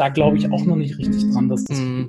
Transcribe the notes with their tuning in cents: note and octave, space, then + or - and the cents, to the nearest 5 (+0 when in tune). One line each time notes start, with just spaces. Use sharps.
D3 +0 G#3 -5
G#3 +15 C4 +0